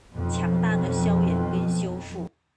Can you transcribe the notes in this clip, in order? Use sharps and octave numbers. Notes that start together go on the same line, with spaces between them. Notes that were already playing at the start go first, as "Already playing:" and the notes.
B1 F2